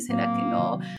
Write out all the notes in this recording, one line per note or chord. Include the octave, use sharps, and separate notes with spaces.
A2 F#3 A#3 C4
C3 D#3 F#3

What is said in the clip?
¿Será que no?